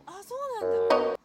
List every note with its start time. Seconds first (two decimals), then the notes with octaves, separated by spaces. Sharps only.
0.61 F#2
0.90 B3 C#5 D#5